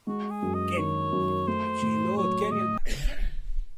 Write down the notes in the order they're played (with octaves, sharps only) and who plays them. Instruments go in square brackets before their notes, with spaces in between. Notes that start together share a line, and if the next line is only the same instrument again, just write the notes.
[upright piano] G#3 [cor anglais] F#4
[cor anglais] G#4
[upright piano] F#2
[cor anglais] D#5
[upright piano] D#3 [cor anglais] C#5
[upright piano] F#2
[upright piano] A3 [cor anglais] C5
[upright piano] A2
[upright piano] F#3 [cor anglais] C#5
[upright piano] A2 [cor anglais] D#5